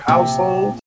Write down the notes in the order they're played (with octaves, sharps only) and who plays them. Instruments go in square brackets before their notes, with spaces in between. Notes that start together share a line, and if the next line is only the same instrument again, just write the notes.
[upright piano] A#1 [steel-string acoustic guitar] C3